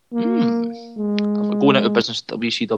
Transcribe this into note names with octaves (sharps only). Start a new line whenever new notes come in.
A#3
G#3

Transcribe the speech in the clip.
Hmm. Going out of business That WCW.